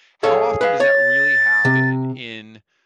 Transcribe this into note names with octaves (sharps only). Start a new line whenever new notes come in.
G#4 A4 C#5 F5
B4 F5
C#5 A6
C3